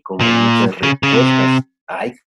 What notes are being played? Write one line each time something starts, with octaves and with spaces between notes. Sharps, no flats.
A#2
C#3
C#3
C3